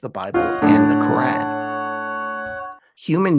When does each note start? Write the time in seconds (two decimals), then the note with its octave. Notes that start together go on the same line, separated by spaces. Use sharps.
0.34 F4 C#5 D#5 F#5
0.62 A2 D4 C#5 F#5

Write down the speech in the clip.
the Bible and the Quran. Human